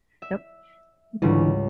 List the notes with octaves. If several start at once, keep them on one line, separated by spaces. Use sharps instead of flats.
E5
C#2 G#2 D3 E3 G3